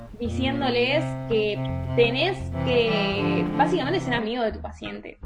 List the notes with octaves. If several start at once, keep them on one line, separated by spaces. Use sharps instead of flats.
A#2
C3
C3
C3
C3 E3
E3 G3
D3 F3
D3 F3
C3 E3